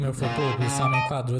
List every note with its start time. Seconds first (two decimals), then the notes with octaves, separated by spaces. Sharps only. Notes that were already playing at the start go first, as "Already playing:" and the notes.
0.22 A#2 F4
0.38 G#4 C5
0.60 C#3
0.82 D6 D7
0.94 D#5 A5 D#7